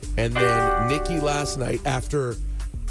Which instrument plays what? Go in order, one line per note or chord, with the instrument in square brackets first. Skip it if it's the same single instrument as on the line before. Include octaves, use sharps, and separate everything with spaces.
[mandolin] D4 F#4 G4